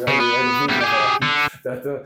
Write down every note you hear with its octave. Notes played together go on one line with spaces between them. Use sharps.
C#3
B3
D2 G3
G4 G#4
D3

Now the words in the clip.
jaj, de jaj, de végre valaki. Tehát,